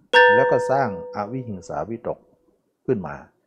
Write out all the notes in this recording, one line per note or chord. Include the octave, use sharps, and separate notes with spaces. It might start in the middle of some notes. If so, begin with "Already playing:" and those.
B4 A#5 G6 A6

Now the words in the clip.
แล้วก็สร้างอาวิหิงสาวิตกขึ้นมา